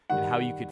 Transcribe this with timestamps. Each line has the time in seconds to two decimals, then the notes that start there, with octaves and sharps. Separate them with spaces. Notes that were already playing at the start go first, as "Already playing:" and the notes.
0.10 G2 D#3 G3 F#5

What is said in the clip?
and how you could